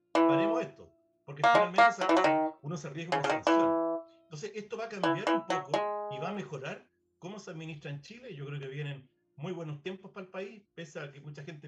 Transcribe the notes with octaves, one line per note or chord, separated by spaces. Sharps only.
E3
A#3
G#3
A#3
F#3
E3
F#3
D#3
C#3
C#3
D#3
E3
E3
E3
F#3
G#3